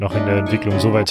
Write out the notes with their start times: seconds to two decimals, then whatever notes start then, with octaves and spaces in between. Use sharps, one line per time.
0.10 A3 D4 D#4
0.46 C5 G#5 C#6
0.70 C#3 F#3 G#3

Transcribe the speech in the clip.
noch in der Entwicklung so weit